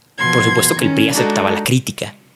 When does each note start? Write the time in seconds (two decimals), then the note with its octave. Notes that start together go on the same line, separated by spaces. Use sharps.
0.18 B2 F3 C6 G#6
0.75 D#3 C#4
1.14 G#3 D4 D#4 F#4 A4